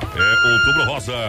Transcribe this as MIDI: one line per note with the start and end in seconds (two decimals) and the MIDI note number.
0.19 0.86 89